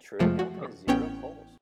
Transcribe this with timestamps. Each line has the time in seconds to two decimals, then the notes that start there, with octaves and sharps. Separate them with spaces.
0.19 F2 C3 F3 G#3 A3
0.39 F#4
0.87 A1 B3 C#4 C#5 G5